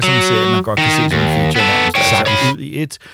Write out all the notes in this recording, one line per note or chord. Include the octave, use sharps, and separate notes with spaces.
F#3
D#3
D#2
B3 A4
C#5 G5
C#5 B5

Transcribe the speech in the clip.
som en serie, man godt kan se som en feature nærmest. Sagtens. Altså ud i et,